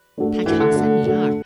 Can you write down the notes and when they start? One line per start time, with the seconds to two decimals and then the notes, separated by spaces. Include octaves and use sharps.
0.18 A3 D4 F#4 A4
0.45 E3 A3 D4 F#4 A4
0.60 D3
0.75 A3 D4 F#4 A4
1.04 A3 D4 F#4 A4